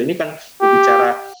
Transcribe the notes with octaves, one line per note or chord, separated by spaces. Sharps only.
G4